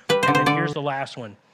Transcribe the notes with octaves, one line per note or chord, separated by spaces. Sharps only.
G3 B4
D3 C5
C5
D3 D5